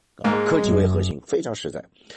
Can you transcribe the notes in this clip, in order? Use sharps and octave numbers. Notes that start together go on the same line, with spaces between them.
G#2 G#3 A#3
F#1 F#2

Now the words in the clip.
啊，科技为核心，非常实在。